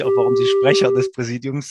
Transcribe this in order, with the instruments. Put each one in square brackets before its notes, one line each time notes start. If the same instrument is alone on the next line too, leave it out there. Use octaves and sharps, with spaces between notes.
[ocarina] G4